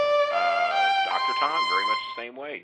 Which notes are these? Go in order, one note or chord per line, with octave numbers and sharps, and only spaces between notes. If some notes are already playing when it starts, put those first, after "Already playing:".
Already playing: D5
F5
G5
C6
C6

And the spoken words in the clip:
Uh, Dr. Tom, very much the same way.